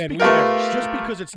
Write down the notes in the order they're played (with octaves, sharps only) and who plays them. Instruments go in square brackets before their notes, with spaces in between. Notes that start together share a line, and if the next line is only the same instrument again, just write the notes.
[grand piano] A3 B3 F4 G4 A#4